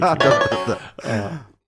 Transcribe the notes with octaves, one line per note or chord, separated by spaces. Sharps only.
E3 B3 D4 C#5
D5
C#5
F#3 C#4